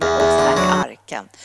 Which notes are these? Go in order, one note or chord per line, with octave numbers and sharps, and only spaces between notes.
E2
E2
D3
F#3